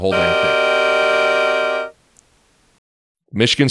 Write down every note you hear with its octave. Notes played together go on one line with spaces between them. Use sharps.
C4 F#4 G4 A#4 D5 D#5